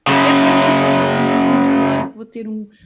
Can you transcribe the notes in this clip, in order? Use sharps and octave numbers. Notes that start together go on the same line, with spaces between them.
F#2 C#3